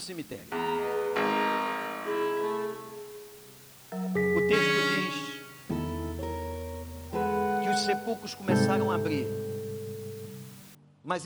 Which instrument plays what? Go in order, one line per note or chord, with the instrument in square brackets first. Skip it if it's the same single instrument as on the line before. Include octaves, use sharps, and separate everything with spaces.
[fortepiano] E2 [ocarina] G#4 [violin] A#5 B5
[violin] B3 D#5
[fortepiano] G#1 [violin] D#4 A#4
[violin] E4 [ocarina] G#4
[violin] A3
[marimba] F#3 [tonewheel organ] A#4 E5
[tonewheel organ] F2 C#3 [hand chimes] G#4 B6
[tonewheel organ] D#3 D4 [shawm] C#4
[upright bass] E2 B3 [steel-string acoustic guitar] D#3 E4 A4
[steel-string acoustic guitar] A#4 C#5
[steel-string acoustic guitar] G#3 A4 B4 [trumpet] F#5
[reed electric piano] G#2 C3 G3 A4 G6